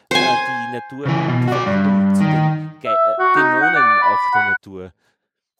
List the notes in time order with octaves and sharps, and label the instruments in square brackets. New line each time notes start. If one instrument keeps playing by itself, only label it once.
[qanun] C5 G#5
[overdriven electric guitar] C#3 E3
B2
F#4 D5
G2
D#3
[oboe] E5
F#4
D#4
F#5
D5
B5
F#5